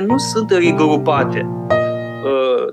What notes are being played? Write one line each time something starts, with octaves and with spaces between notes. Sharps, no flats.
A#2 F3 A#5
C3 G3
A#2 F3
A#2 D#5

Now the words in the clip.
nu sunt regrupate Uh,